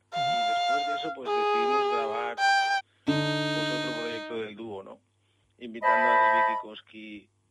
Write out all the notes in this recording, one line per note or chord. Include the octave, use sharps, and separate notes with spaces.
F5
G#4
G5
D3 D#4
C5 D#5 E5 A5 B5